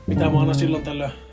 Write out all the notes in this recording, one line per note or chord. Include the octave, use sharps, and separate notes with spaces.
F#2
D3
C#3